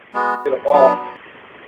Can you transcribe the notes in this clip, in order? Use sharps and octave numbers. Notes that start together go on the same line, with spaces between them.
G#3 B3 F#4
F#3 B3 D4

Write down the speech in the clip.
get a ball.